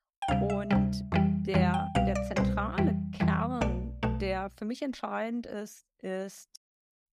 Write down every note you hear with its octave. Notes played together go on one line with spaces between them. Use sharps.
G5
D2 C3 G3 F5
E5
D2 C3 G3
F2 E3 G3
F2 E3 G3
G5
C2 B2 G3 F5
D5
C2 B2 G3 C5
F2 E3 G3
F2 E3 G3
B1 B2 A3 D5
B1 B2 A3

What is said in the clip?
Und der, der zentrale Kern, der für mich entscheidend ist, ist,